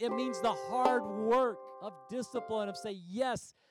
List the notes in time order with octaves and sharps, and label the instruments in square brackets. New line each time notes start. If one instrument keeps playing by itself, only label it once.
[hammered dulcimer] G4 C5
[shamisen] D4
[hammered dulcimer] F5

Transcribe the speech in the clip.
It means the hard work of discipline of say, yes,